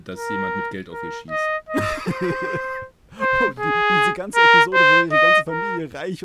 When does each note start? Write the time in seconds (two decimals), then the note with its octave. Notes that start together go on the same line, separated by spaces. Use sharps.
0.16 A#4
0.93 A#4
1.30 D#5
1.69 D#5
2.06 C5
3.21 C5
3.60 G#4
4.36 A#4
4.74 C5
5.12 D#5
5.49 A#4